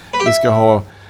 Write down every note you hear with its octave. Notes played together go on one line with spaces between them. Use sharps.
B4
G4
E5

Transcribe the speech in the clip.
Vi ska ha